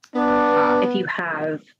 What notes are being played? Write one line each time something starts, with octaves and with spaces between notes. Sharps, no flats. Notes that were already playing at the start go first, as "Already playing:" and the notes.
B3 D4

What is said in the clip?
Aha. If you have